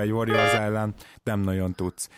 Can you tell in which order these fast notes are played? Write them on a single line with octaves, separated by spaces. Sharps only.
G#4 D5 F5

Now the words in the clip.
egy Warriors ellen, nem nagyon tudsz.